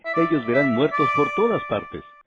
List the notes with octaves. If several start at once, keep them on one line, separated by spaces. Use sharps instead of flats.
E5
D5
E5
D5